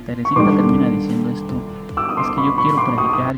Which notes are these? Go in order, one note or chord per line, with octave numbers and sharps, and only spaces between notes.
C#6
D#2 D3 G3 C6 D6
D6 E6
D#6
C6 D6
B5 C#6
B5 C#6
C6 D6
C#6 D#6
D#6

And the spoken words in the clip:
Teresita termina diciendo esto, es que yo quiero predicar,